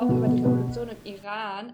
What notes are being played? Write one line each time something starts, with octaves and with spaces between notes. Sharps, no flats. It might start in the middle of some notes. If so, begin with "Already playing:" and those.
Already playing: B3
B2
B2
B2 B4